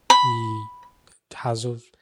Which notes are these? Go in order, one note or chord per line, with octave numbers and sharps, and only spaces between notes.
B5